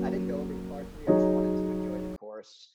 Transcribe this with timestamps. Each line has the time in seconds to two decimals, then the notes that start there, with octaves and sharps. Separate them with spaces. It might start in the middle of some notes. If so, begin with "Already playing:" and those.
Already playing: F#3 A#3 C#4
1.07 F#3 D#4 G#4 C#5